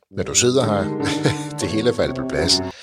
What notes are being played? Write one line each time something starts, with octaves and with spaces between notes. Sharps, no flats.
G2
D3 D#3 G#3 G4
D3
E2 C#5
C3
F#2 F#4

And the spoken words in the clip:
når du sidder her, det hele er faldet på plads,